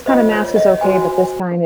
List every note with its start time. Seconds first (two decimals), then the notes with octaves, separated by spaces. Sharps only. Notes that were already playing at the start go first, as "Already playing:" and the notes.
0.06 F4 C5 D#5
0.32 C#5
0.56 D#5
0.81 F#4 C5 G#5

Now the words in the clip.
kind of mask is okay, but this kind